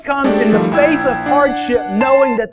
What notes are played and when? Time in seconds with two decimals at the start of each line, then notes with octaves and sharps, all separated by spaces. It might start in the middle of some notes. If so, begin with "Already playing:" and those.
0.24 G#3 A3 D4 G4 A4 D5
0.52 D#3 F3 G3 A3
0.71 A#1 E4 G5 E6 G#6
1.26 D4 F#5
2.01 A5 C6 C7 E7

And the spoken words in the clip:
comes in the face of hardship, knowing that